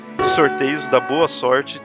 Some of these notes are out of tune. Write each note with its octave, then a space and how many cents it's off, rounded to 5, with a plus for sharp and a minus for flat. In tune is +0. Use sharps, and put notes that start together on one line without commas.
F#4 +25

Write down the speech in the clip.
dos sorteios, da boa sorte,